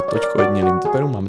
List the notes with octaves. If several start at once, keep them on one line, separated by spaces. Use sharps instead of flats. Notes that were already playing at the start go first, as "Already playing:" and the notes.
Already playing: C#5
D5
A#4
D5
F#4 D5
F#4
G#4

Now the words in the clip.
točko jednělým typerům, máme